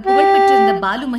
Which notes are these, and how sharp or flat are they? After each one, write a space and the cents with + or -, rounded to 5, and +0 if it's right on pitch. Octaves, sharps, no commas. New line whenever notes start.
G4 +0